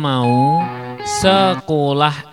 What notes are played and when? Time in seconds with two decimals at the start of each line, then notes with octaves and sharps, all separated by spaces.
0.24 G#5
0.60 B2
1.00 G#4
1.22 G#2
1.36 C3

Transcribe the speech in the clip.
mau sekolah